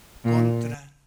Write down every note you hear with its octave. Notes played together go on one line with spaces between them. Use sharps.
A#2